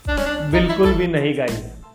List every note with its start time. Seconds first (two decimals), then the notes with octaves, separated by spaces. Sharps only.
0.08 D4
0.17 C#4
0.25 D4
0.53 D#4
0.69 E4
0.84 A4